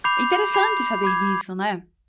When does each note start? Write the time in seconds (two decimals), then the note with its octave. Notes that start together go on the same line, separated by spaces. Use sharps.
0.04 B5 D6 G6 C7 F7
0.54 B5 D6 G6 C7 F7
1.04 B5 D6 G#6